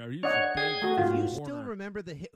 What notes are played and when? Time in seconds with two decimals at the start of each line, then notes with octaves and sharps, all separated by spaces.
0.23 D4 C#5 D#5 F#5
0.57 G#4 G5 D#6 G#6
0.82 A3 F#4
0.98 G#2 F4